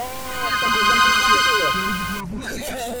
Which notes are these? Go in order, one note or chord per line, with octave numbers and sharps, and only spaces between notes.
C6 D#6 F#6 G6